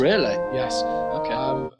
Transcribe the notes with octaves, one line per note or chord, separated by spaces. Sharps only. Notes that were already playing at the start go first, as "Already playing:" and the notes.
Already playing: F3
G#2 C5
G#2
A#3
D#3
D#4 A#4
D#2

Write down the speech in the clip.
really? Yes. Okay. Um,